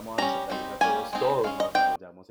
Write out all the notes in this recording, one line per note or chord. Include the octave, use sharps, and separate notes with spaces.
G3 C#4 A#5
G3 C4 D#4
G3 A#3 C#4 G#5
G#3 C4 D#4
G#3 C#4 F5
D#5
G3 C4 D#4 G5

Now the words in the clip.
moda nos atraviesa a todos, todos no desarrollamos